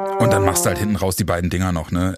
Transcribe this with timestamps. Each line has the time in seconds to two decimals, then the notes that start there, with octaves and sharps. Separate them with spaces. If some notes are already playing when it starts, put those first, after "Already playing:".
Already playing: G3
0.50 F3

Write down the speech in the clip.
Und dann machst du halt hinten raus die beiden Dinger noch, ne?